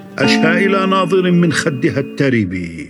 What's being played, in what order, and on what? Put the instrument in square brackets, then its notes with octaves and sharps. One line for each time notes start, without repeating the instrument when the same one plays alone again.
[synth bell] A3 C#4 A4 D#7 F7